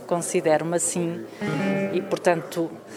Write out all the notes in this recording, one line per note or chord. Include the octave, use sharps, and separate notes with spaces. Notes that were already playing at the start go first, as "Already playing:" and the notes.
G#3
D#3
C#4
G3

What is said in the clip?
considero assim. E, portanto,